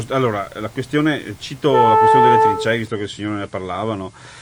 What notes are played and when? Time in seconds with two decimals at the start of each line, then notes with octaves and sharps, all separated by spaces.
1.73 A4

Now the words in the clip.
Allora, la questione, cito la questione delle trincee, visto che il signore ne parlavano.